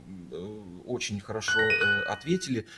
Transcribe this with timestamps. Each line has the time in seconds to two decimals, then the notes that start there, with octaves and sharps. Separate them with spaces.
1.48 F#6
1.59 A#6
1.70 D#7
1.81 F#6